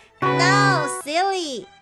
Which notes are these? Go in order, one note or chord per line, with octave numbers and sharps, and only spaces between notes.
C#3 F#4 B4